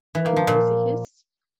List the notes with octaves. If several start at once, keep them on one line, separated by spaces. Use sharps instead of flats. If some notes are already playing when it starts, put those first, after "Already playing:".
E3
A#3
F3
A#2